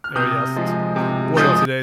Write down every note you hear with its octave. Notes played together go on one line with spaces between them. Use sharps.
F6
C3 D#6 G6
F3 G#3
C3
F3 G#3 D#6 G6